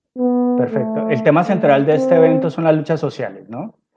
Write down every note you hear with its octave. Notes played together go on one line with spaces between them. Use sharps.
B3
A3
A3
C4